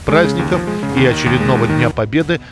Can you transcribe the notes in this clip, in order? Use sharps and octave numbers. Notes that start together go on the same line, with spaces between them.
G#3
C#3
D#2
F3
G#3
C#3
D#2
D#3
D#2
G#3
D#2
D#3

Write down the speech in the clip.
праздников и очередного Дня Победы